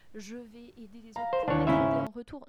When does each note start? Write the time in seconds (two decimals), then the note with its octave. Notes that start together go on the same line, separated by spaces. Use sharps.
1.16 F5 A#5
1.33 C5
1.48 D#2 E3 D4 C#5
1.67 G#2 C#3 C#4 E4 E5